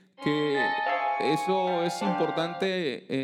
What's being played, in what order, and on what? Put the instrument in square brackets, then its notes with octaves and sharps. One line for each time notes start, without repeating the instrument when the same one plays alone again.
[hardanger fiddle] C#4 C6
[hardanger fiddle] A4 D#5 [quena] G#5 [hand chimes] A6 A#6
[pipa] G#4 E5 F5 [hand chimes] C5 [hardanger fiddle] C#6
[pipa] G3 [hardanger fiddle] F5
[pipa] D4 G4 [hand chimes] C5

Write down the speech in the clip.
que eso es importante